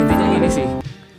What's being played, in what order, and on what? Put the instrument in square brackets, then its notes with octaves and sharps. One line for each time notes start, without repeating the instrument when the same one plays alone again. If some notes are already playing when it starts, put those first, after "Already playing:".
Already playing: [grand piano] A3 [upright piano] D4
[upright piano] F2
G3
C4
C3